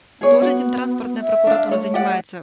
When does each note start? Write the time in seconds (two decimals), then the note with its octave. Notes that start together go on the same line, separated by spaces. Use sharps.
0.21 B3 G#4 C#5 D5
0.42 F#4
1.20 E5
1.47 D4 F5
1.71 A3 C#5
1.94 G4 D5 F#5